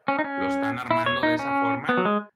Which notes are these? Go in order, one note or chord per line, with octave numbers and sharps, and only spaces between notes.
C#4
D#4
C#4
E4
C#5
D#4
C#4
B3
F#3
G#3